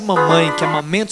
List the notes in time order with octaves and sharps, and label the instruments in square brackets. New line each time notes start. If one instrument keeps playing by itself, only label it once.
[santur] B3 F4 G#4 B4
D4 G#5 C6
B5
F4 F5 B5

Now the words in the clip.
uma mãe que amamenta